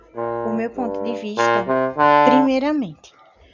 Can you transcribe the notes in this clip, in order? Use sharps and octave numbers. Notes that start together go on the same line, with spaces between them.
A#2
G2
A#2
C3
D3